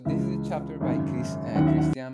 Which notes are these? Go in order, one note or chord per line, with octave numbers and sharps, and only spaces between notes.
C#2 C#3 E3 G#3 E5
G#1 F#2 C#3
D#2 D#3 F#3 C#4 E4 F#5
E5
F#5